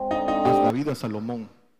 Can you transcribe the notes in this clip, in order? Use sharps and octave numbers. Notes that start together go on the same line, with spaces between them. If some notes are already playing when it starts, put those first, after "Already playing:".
Already playing: G#3 C4
D3 D#4
C4 D#4
D3 G4